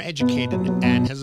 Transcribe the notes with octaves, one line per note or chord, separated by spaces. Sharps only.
B2 B3
B2
F#3
F#3
B2